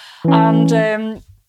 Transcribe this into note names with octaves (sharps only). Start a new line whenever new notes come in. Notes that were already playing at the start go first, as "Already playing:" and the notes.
E3 C#4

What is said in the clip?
And um,